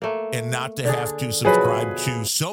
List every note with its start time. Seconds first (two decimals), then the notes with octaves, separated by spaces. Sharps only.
0.02 A3 A#3
0.85 D3 D4 G#4
1.45 B2 F3 F#3 G#4 B4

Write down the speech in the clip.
and not to have to subscribe to so